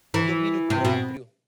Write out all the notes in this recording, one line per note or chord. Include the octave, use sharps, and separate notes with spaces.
E3
C3
B2